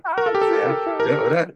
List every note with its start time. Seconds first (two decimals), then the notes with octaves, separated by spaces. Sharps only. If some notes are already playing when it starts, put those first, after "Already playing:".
0.18 A#4
0.26 A4
0.35 G4
0.41 A4
1.00 A#4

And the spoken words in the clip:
Ah, sehr schön. Ja, oder?